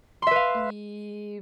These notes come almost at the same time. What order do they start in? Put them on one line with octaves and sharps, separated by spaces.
C6 E5 B4 F5